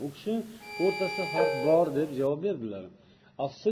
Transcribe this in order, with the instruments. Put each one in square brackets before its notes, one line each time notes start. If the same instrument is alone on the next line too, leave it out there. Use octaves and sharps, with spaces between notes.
[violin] G#4 D7
[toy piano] A#4 C#5 A5